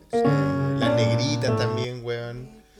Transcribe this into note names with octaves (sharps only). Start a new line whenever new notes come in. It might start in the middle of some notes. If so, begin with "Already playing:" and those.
A#3
D3 C#4
C#3
C#4
A#2 D4
A2 A3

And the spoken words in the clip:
Eh, las negritas también, weón.